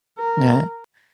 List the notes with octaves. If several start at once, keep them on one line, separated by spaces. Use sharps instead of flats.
A#4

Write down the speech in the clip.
Đấy.